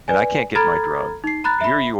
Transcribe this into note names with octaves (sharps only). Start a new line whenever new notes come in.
B4 D5 G#5
A4 A#5 B5 F6 G#6 A6
D#4 C7
A#5 B5 F#6 A6
E5 B5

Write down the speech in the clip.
and i can't get my drug here you